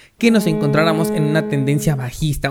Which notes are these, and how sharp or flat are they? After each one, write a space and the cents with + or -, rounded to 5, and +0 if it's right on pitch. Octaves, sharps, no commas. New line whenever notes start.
G#3 +30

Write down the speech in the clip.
que nos encontráramos en una tendencia bajista.